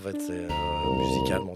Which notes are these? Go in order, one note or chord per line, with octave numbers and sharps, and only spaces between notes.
D4
D2 A#5 B6
C2 A#4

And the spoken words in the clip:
fait, c'est euh, musicalement.